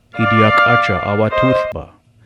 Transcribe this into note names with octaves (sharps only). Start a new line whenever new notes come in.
D5 F5
C5 D#5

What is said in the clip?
idiak acha awatulpa.